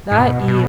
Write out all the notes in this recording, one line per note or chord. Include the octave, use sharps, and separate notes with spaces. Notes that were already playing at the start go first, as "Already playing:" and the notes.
G#2
B2
B2